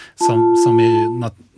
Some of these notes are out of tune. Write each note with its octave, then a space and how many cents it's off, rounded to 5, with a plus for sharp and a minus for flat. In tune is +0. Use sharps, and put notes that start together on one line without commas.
F4 -10 A5 +0